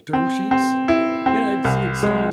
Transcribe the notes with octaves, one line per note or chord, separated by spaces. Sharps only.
C4
C4
E4
C4
C2
G#3